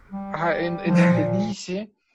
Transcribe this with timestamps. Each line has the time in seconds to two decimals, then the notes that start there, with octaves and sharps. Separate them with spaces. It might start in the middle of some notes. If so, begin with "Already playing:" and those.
0.11 G3
0.87 F3
1.12 A#2